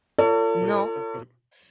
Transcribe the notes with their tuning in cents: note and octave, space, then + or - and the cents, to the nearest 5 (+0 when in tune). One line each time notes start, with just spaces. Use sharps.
F4 -25 A4 +40 C#5 +35